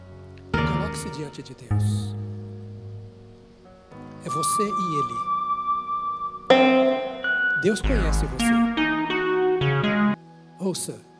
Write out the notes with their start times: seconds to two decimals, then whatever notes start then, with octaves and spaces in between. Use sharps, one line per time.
0.54 D#2 C#3 A#4 D5
1.71 G#2
4.29 D6
6.50 C4 E5
7.24 F#6
7.84 G#1
8.39 A#3
8.77 D#4
9.10 F#4
9.61 C#3
9.83 G#3